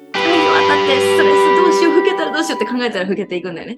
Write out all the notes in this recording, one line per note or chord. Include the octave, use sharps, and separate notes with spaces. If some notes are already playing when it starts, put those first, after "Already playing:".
G4 B4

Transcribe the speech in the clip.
太陽当たってストレスどうしよう、老けたらどうしようって考えたら老けていくんだよね。